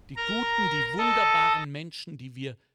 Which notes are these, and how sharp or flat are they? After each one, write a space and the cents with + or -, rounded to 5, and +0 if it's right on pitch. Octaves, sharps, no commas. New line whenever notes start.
A#4 +0 A#5 +0
A4 +0 D#5 +0